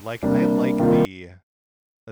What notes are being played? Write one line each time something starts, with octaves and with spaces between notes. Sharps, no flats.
C3 G3 A#3 D4
C3 D#3 G3 A#3 F4